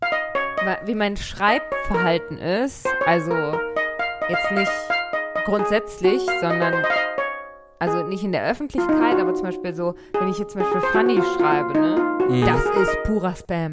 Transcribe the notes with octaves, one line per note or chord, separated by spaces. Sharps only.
F5
D#5
C#5
D#5
D#5
C#5
A#4
C5
C#5
A#4
A#4
D#5
F5
D#5
F5
D#5
F5
D#5
F5
D#5
D#5
G#4
F#4
F5
D#5
C5
C5
D#5
F5
D#5
C#5
G#4
F4
D#4
F4
F#4
G#4
G#4
G#4
C5
F#4
F#4
F4
F4
F4
D#4
F4
F#4
G#4
A#4
G#4
A#4
D#5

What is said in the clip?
wie mein Schreibverhalten ist, also jetzt nicht grundsätzlich, sondern also nicht in der Öffentlichkeit, aber zum Beispiel so, wenn ich jetzt zum Beispiel funny schreibe, ne, das ist purer Spam.